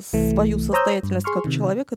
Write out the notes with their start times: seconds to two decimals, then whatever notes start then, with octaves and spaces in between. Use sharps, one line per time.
0.13 C2 E3 A3
0.73 C5 C#5 A#5 D#6 E6 G6
1.03 G2
1.24 G#4 C6 C#6 F6
1.45 C3 D#3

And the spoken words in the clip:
свою состоятельность как человека